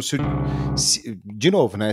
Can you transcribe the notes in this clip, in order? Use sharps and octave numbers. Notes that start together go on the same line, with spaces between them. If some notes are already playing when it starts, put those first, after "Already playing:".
C2 D3